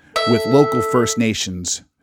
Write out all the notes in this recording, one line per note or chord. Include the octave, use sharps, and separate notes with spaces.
A4 E5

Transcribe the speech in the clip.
with local First Nations